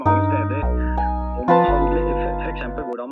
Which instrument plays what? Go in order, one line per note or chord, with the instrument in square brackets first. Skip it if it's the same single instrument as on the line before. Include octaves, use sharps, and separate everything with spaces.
[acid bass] G2 [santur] D#4 A#4
[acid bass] B1
[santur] G#5
[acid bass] F3 [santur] F4 B4 A5
[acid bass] G1